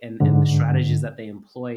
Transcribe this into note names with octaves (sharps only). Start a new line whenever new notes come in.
G#2 D3